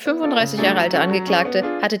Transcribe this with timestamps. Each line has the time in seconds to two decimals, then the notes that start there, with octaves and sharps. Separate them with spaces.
0.06 B3
0.23 F4 A4 D5
0.40 C#3
0.57 F#3 A3 D4 G#4
0.76 F#3
0.93 C#4 F#4 A4
1.11 F#3
1.27 C#4 G#4
1.45 B3
1.62 D4 F4 G#4